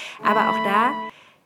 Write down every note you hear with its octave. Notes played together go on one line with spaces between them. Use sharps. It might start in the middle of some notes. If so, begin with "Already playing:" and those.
A3 B5